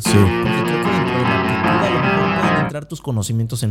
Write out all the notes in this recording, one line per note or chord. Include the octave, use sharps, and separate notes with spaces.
A2 F3
A#2
A2 F3
A#2
F#2 A#2
B2
F#2 C3
A2
A#1 A2
B2
C3 G3
E3
A#1 D#3